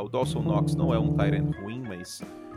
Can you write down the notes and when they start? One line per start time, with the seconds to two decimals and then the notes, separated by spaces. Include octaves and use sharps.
0.22 D3
0.30 E3
0.38 D3
0.46 E3
0.54 D3
0.81 E2 E3
1.00 D3
1.21 D3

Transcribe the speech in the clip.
O Dawson Knox não é um Tyrant ruim, mas